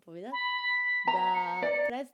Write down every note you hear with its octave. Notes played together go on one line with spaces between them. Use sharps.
B5
B6
A#5
C#7
D5